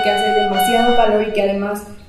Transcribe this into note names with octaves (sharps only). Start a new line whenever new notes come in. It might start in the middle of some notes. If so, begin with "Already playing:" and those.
Already playing: F#5
F#5